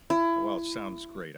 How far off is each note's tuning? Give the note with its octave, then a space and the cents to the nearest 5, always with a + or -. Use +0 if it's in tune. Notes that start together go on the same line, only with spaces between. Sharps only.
E4 +25